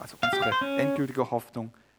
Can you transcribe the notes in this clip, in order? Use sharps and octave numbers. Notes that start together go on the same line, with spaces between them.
F5
G4
F5
C5
C#4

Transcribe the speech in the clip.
also unsere endgültige Hoffnung,